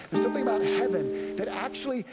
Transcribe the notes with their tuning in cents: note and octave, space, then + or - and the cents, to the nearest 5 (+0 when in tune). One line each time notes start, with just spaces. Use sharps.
A3 -35 D#4 -30 G4 +0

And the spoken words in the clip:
There's something about heaven that actually